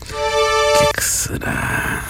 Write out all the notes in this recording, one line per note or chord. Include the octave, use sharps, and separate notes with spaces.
A4 D5 D6